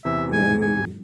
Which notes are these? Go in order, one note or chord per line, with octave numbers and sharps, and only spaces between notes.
E2 C3 E3 E5
G#5
G#5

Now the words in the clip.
y,